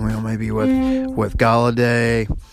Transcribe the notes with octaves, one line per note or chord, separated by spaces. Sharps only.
C4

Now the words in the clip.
You know, maybe with with Golladay